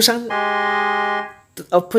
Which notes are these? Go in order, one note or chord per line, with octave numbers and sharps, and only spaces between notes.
G#3 G4 D#5 G#5 C6